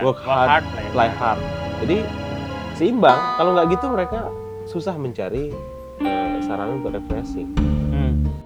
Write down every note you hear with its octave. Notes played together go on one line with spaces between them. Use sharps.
E2 G#2 C#3 G#5 B5 F6
B3
D4 G5
C#4
D2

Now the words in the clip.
work hard, play, Play hard. Jadi seimbang. Kalau nggak gitu mereka susah mencari eh, sarana untuk refreshing. Hmm,